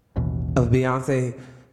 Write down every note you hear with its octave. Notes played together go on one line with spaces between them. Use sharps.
A1 D#2 B2 E3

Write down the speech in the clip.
of Beyonce